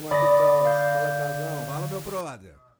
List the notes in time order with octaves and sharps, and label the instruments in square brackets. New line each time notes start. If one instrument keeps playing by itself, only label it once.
[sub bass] D3 [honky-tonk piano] D5 [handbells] B5 D#6 A#6
[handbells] F5 G6